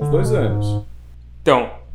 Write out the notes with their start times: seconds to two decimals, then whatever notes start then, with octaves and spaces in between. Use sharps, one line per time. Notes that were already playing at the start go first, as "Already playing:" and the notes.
0.01 D3
0.13 C#3
0.25 B2
0.38 A2
0.50 G#2